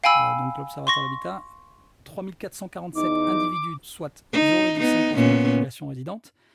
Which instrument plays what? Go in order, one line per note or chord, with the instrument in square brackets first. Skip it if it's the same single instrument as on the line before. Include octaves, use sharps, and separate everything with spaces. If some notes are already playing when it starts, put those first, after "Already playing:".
[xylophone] F5 G5 G#5 B5 E6
C6 C#6 A#6
[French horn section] E2 D#4 [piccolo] D6
[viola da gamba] D#4
B3 D#4
A#2 B3 C#4